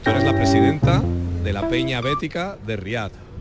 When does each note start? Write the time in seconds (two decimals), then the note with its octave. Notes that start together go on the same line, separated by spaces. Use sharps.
0.06 G2 C#4 E4 G4 G5 A#6
0.82 C2 A#2 C#3
1.03 F2
1.62 E4
2.02 D6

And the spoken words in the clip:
Tú eres la presidenta de la peña bética de Riyadh